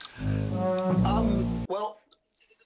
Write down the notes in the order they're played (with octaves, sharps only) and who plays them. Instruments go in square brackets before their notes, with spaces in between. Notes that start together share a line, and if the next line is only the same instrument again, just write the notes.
[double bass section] G#1
F#3
A#1